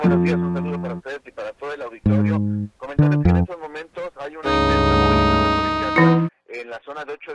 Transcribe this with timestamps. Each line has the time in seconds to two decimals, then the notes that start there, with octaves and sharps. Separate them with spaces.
0.04 F2
2.06 G#2
2.99 D3
3.25 F2
4.45 C#2 G2 C#3 A3 D#4
5.96 E3 B3 E4